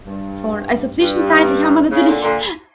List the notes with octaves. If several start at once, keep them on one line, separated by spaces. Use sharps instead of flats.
G2
G2
C#3
A#2 D3
A#2 D3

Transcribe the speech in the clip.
voll. Also zwischenzeitlich haben wir natürlich